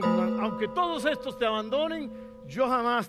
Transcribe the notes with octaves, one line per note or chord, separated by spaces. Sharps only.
A3 B4 C5 B5 D#6